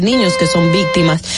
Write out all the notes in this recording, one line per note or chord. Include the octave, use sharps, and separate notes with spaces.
C5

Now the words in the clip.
niños que son víctimas